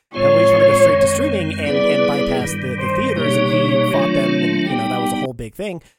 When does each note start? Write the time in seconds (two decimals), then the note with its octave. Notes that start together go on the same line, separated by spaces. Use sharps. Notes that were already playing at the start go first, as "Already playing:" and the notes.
0.14 A2 F3 G#3 C4 F4 C#5
0.90 F#2 D#3 G#3 C4
1.65 G3 B3 E4 G#4 B4 D5
2.40 G2 D#3 G3
2.78 C5
3.16 B2 G3 A#3 D#4 G4 C#5
3.91 D#3 F#3 A3 D4 F4
4.67 G3 B3 D#4 G4